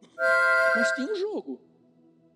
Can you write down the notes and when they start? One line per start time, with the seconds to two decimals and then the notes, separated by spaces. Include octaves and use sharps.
0.19 C5 E5 F6 G6